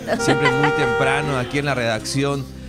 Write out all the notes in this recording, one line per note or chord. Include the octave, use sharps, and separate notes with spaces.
G4 A#4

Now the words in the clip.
siempre muy temprano aquí en la redacción